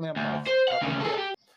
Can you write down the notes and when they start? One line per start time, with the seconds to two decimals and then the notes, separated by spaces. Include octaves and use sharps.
0.16 D2
0.47 C5
0.68 F5 F#5
0.82 D2 C#3
1.01 G#4 A4
1.18 G4